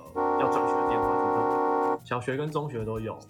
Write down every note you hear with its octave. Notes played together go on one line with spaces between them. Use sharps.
C4 D4 F#4 A#4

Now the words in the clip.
要转学的电话是特别多的，小学跟中学都有。